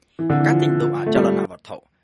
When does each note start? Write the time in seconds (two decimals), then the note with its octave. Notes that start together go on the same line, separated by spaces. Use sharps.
0.19 E3
0.30 D3
0.40 E3
0.51 F3
1.06 A3
1.15 G3